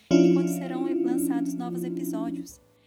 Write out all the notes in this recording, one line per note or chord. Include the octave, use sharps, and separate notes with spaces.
F3 C#4 D4 E4 F4